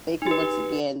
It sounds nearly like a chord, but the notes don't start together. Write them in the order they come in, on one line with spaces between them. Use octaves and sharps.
D#4 G4 B4